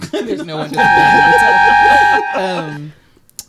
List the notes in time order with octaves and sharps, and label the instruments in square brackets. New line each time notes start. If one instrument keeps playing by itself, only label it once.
[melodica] G5 G#5 A#5